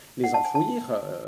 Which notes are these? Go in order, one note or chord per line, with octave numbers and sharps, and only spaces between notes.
F#5
A5
G#5
A5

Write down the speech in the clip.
les enfouir.